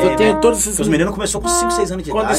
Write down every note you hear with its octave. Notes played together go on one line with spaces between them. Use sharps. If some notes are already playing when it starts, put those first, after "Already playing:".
Already playing: D#4
F4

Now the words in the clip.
tem, eu tenho né? todos esses. Os meninos começou com 5, 6 anos de Quando idade.